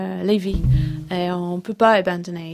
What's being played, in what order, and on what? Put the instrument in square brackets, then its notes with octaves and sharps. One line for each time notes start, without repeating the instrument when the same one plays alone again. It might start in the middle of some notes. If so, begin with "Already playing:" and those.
[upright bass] E3
C3
D#3